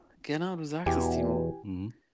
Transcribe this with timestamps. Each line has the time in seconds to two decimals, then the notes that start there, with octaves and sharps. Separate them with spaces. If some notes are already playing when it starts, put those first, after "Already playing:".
0.86 E2 B2 E3 G4 G5 G#5